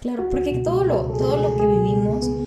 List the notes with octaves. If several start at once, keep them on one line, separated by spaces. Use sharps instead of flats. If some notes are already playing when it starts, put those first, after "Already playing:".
C#2 F#4
C#2
B2
G#3
C#2
C#2
A4
B2 G#4
G#3
G#4
C#2
C#2 G#4
B2
G#3
C#2
B3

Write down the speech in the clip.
Claro, porque todo lo, todo lo que vivimos,